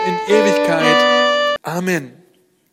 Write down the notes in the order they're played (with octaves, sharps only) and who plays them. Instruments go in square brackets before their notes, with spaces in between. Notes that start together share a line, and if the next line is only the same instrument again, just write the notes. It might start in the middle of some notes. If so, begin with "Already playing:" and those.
Already playing: [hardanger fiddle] A4
[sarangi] D4 [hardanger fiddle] B4
[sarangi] B3 [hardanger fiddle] D5